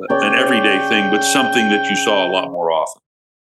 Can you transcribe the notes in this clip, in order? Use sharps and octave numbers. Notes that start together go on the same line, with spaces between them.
C#3 C#5 D5 G5